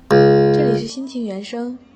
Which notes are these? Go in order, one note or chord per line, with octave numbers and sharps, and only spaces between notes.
C#2